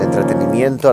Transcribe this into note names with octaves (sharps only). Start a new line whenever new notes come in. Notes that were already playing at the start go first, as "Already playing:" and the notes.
Already playing: D#2 C#3 F3 A#3
C#4